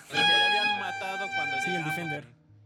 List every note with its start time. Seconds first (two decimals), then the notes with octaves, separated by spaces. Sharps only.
0.14 G#5
0.78 G5